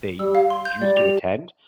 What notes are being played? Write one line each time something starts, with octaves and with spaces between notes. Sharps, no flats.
G3 E6
F5
C6
G6
G3 D5
G4